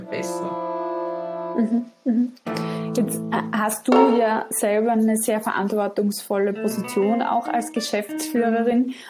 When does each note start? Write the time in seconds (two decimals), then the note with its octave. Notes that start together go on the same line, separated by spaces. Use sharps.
0.02 F3 D4 E4
2.46 A2 E3 A3
3.92 A4 A#5
6.55 A3
6.70 B2
6.84 B3
7.02 C4
7.45 D#4
7.76 D5
8.09 D#4
8.36 A3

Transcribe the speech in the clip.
besser. Mhm. Mhm. Jetzt äh, hast du ja selber eine sehr verantwortungsvolle Position auch als Geschäftsführerin.